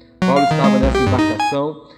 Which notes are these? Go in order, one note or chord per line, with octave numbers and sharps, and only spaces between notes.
F#3
F5
D#3
G#3
B1
G4
G2
D#4
G#5